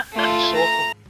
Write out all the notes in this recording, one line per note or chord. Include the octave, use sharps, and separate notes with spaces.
A3 F4
A#5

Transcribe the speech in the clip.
um, um soco